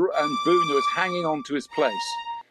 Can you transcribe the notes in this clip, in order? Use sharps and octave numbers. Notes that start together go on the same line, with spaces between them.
D6
A#5